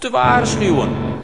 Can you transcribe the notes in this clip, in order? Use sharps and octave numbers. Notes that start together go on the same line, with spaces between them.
F#1 C#2 A2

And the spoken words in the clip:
te waarschuwen.